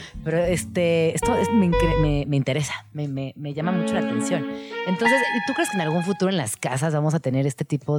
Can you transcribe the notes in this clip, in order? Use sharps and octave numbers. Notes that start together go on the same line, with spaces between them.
D2 F3
F#2 A2
F#2 E4 A#4
G1 D2 B4
A3 C#4
A#4
G#5 A#5 A6 B6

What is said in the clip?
pero este, esto es- me, me- me interesa, me, me- me llama mucho la atención. Entonces, ¿tú crees que en algún futuro en las casas vamos a tener este tipo